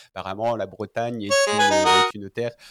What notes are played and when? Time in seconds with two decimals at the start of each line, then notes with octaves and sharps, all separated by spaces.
1.31 C#5
1.47 G#3
1.59 B4 G#5
1.71 D#4
1.85 F#4 A#4 D#6